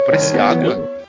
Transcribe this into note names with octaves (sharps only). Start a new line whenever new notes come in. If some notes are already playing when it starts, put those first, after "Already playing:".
Already playing: C#5
D#3
B3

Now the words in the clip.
Parece é, água.